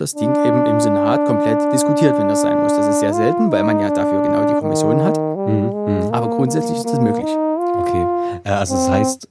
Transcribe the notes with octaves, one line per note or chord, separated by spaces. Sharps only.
D4
F4
D#4
D4
D#3
G3
G#3
A#3
A#3
A#3
D#4
F4
C4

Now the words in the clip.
das Ding eben im Senat komplett diskutiert, wenn das sein muss. Das ist sehr selten, weil man ja dafür genau die Kommission hat, Mhm, aber grundsätzlich ist das möglich. Okay, äh, also das heißt,